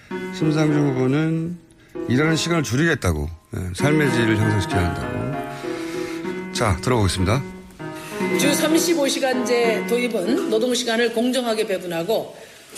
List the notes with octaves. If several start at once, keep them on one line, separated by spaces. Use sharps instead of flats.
F#3
E3
D#3
E3
E3
G#3
F#3
D#3
E3
D#3
C#3
B2
C#3
E3
E3
F#3
F#3
G#3
F#3
D#3
G#3
F#3
E3
D#3
E3
G#3
F#3
E3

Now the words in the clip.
심상정 후보는 일하는 시간을 줄이겠다고 예, 삶의 질을 향상시켜야 한다고. 자 들어보겠습니다. 주 35시간제 도입은 노동시간을 공정하게 배분하고